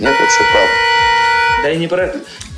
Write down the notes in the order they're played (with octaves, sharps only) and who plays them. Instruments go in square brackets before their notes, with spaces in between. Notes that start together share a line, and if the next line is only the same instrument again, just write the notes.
[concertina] A#4 B4 F#6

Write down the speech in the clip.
Нет, вообще правда. Да и не про это.